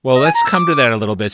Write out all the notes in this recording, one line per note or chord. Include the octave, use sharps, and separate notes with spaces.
D#5
G#5
A#5
E6
D6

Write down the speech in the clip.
Well, let's come to that a little bit.